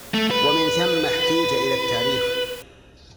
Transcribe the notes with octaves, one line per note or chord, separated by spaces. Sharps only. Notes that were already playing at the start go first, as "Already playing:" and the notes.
A3
B4